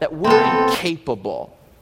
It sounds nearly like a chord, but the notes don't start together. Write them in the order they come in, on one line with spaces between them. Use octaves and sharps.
C4 B3 A4